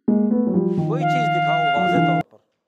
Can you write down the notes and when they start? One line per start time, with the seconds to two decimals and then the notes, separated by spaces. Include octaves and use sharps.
0.08 G#3 A#3
0.31 A3 B3
0.47 F#3
0.54 F3 G3
0.77 D#3 F3
1.01 F5
1.76 F#3
1.86 F3
1.95 D3 E3